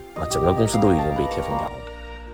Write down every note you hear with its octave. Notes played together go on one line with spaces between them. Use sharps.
D#5
G4
G5
D#5
F5
C#5
A5
B4
C#6
A#3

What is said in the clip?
啊，整个公司都已经被贴封条了。